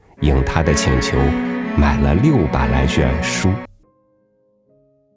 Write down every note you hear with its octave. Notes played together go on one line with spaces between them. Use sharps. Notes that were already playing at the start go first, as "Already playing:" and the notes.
C#3 F#3
A3 C#4
B3
A3
B2 F#3
A3